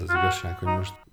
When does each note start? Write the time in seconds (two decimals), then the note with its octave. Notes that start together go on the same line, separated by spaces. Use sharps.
0.09 F4
0.16 F#4
0.66 D#4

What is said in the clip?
az igazság, hogy most,